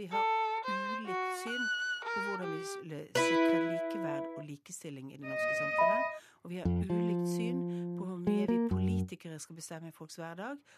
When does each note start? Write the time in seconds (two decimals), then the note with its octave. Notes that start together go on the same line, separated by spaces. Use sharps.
0.12 A4
0.64 C5
1.06 F#4
1.49 F#6
2.05 A#4
2.42 G4
3.15 E4 B4
5.26 D#5
5.78 E5 B5
6.65 F2
6.90 F3
8.27 G#3
8.48 A#3
8.71 F#2